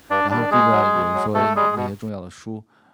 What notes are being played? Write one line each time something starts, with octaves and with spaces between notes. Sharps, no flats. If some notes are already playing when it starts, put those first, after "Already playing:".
G2 D4 D5
D#3 G3 D4 D5
B2 G#3 G#4
F#3
B2
F#3
B2 A3 A4
G3 G#3 G#4
B2